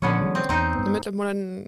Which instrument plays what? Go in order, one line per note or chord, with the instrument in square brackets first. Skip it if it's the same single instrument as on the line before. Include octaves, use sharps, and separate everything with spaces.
[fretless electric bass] A#2 F3 [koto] D3 B3 C#4
[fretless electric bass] E3 F#3 G#3
[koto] C4
[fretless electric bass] E2 [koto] C4 D#4
[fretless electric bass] G2 B3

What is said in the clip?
no ma ütlen, mul on